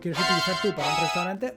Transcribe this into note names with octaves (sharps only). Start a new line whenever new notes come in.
E5 F#5 C6 F6 G6 A6
E5 F#5 G#5 A#5 D#6 E6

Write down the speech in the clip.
quieres utilizar tú para un restaurante